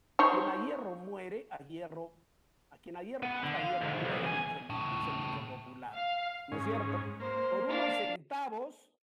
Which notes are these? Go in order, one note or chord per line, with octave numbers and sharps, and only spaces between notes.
D#4 C5 C#5
B3
D3
F5
D2 G#2
B1
E2 G#5
A2 C#3
F5
G#2 C#4
A#3 C5
D4 F5